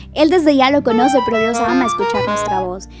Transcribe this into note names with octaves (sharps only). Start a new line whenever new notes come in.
A4
G5
B5
E5
A#3
F3
D6
A#4
B4
G#3
G#5